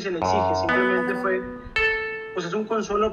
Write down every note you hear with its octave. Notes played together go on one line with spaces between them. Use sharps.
F#2
B3
A4